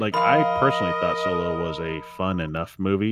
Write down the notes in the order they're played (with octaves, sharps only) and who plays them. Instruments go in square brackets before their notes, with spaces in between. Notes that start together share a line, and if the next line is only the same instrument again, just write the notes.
[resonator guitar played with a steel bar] F3 F5 [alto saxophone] A#4 [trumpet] D#5 [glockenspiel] B5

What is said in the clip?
Like I personally thought Solo was a fun enough movie.